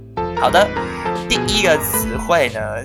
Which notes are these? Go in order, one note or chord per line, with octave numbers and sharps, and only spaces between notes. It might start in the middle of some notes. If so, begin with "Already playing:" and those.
F3 A4 A5
A#4 A#5
G#2
B4 B5
F2 A#4 A#5
F3 A4 A5
B2 G#4 G#5
G#4 G#5
E2
A#4 A#5
A3 B4 B5